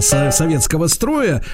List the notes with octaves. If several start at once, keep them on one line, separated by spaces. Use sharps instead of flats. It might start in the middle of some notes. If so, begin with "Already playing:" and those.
Already playing: G#4
G3